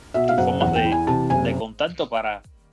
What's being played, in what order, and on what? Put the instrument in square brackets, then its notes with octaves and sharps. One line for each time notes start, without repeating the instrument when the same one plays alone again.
[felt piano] B2 E5
F5
F#1 F#5
E2 F#5
G5
E3
G#5
C3 A5
F#1 G#5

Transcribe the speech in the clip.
tus formas de, de contacto para,